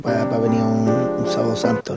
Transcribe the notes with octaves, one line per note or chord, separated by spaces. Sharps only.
C3 G3 D4
C3 G3 D4
F3 G#3 D4 G4
F3 G#3 D4 G4
F3 G#3 B3 F4 B4